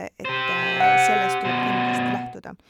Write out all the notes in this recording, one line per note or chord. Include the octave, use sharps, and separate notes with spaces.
G4 C5
F#5 C#7
B2 C5